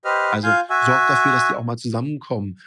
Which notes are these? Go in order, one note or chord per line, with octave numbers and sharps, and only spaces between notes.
G4 B4 C5 D#5 F6
F4 F5 G#5 G6
F#4 E5 G#5